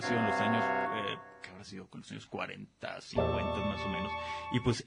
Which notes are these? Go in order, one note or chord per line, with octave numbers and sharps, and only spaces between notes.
G2 C3 F#4 C#5 F5
E2 A#2 G4 D5 A5 C#6 E6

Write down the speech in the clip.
sido en los años, eh, que habrá sido con los años 40, 50 más o menos, y pues